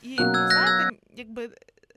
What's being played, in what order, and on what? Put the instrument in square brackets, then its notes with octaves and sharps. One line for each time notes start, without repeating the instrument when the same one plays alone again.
[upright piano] B2 F#3 A#3 C#4 [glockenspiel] F#6
[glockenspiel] E6 G#6
F#6 A#6
E6 G#6